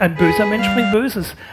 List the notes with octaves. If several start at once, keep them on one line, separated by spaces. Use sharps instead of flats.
G#4 B4
G3 F5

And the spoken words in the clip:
Ein böser Mensch bringt Böses